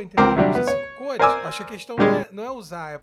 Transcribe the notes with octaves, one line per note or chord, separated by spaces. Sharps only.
C#2 C4 A#4 D6
C3 F#3 G3 D4
B3
C#5
A#4 C5 D5 G#5 D6 E6
A#2 D3 G3 G#3